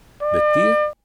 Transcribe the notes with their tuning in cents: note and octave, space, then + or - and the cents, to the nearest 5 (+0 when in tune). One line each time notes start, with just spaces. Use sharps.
D5 +40